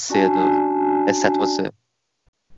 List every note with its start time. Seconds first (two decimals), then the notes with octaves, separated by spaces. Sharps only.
0.10 C#4 D4 F#4 D5 G#5 A5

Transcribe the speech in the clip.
cedo, exceto você.